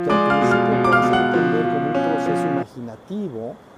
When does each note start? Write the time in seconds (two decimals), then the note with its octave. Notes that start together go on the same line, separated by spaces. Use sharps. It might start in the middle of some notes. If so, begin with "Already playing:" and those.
Already playing: F3
0.10 G#3 D5 D6
0.30 F5 F6
0.41 B2
0.51 F5 F6
0.72 B2
0.84 D6
0.92 F5 F6
1.02 B2
1.13 F#5 F#6
1.33 F3
1.64 F3
1.95 C#4
2.26 F3